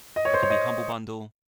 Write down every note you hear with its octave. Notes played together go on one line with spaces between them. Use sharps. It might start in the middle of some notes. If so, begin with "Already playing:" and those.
D#5
C#5
C5
C#5
D#5